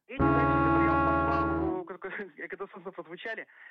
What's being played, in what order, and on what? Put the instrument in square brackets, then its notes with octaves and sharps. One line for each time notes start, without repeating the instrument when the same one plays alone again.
[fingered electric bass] D#2 A#3 D4 [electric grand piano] C#3 [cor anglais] C#4 [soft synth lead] E4